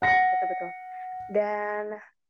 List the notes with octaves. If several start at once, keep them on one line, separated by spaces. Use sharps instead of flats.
F#5 A#6 C#7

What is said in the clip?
betul-betul dan